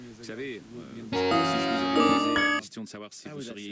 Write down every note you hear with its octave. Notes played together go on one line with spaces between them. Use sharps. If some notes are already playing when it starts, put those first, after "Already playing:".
C#4 F#4 A#4
E3 F5 D#6
A#3 D4 D#4 D6 D#6
G#6 C#7 F#7